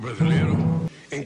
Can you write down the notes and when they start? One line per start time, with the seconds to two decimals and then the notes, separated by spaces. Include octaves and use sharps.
0.20 D3 E3
0.35 G2
0.50 G2 E3